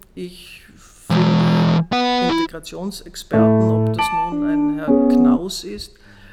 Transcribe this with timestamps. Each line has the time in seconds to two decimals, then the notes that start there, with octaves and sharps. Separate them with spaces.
1.10 E3 G#3
1.92 B3 F#5
2.29 E4
3.33 A2 A3 E4
3.99 A5 D6 D7 F#7
4.32 D4
4.87 B3 C#4 G#4